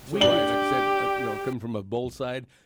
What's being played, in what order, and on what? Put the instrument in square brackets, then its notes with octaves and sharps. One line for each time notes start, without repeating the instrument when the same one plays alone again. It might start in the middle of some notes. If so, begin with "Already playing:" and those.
[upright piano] D4 F#7 [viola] G4